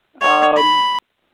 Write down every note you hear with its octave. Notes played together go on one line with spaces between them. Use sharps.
C#5
B5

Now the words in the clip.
Um,